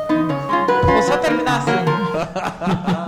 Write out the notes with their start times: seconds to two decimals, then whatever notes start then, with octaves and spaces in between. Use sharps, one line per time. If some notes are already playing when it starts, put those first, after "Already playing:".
Already playing: D#5
0.09 B3 D#4
0.29 C#3 C#5
0.49 G#3 C#4 F4
0.68 F#3 B4
0.88 C#4 F4
1.07 F#3
1.27 A#3 D#4
1.47 C#3
1.67 F#3 A#3
1.87 F3 A#4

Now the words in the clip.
É. Vou só terminar assim.